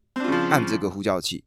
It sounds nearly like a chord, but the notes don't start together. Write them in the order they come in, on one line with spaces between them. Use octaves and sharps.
C4 D4 F4 C#3 F3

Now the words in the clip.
按这个呼叫器。